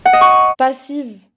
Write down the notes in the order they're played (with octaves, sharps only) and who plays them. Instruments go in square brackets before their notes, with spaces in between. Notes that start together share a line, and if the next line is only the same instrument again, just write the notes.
[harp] F#5
D#5
C#6